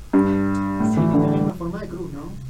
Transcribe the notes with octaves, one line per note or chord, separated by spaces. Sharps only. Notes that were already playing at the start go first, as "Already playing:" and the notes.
G2
A2
E3
D3